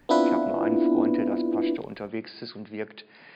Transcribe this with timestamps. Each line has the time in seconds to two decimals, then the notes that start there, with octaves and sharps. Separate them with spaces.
0.09 B3 C4 D4 E4 F4 B4